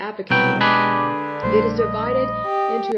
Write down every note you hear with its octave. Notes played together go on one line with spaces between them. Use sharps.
C2 B2 F#3 B4 G5
G#3 D4 G4 G#4 B4
D3
A#1 G3 A3 C5
D#5
G4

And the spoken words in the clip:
advocacy. It is divided into